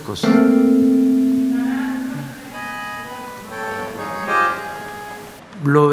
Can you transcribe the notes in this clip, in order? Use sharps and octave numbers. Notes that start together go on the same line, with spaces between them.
A3 A#3 C4
D#5 G#5 B5
B4
A4 C#5 G5
D#4 G#4 C#5
F4 G4 C5 D#5 G5 G#5
G#4